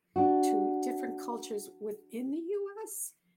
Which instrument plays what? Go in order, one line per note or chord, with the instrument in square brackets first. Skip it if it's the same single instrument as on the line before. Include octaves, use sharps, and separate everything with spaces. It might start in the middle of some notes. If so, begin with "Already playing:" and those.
[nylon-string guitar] D4 F#4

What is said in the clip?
to different cultures within the US